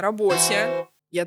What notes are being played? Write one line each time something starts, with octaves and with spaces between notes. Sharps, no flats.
E3 F#4 C5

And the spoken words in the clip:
работе. Я